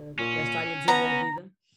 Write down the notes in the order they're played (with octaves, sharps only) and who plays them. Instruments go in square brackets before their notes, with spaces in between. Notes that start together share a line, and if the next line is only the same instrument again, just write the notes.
[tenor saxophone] A#2 [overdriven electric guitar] C#4
[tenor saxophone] B3 [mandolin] A#5